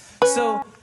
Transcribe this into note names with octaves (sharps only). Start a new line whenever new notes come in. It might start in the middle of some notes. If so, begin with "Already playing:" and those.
C#4 B4